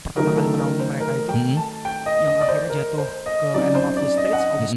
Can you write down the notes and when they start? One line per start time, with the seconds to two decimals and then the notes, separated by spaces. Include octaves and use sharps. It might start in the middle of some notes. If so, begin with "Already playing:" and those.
0.16 D#3 F#3 A3 D#4 A#4
0.37 A4
0.58 A#4
0.80 C5
1.00 A#4
1.29 G5
1.57 A5
1.85 G5
2.06 D#5
2.27 D#5
2.41 D5
2.48 C5
2.70 A#4
2.98 C5
3.26 D#5
3.54 F#2 F#3 C4 D#4 D5
3.75 C5
3.96 D5
4.17 D#5
4.33 F#5
4.38 D#5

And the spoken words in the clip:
pertama kali menaungi mereka itu Mm-mm. yang akhirnya jatuh ke Enema of the States All the Mm-mm.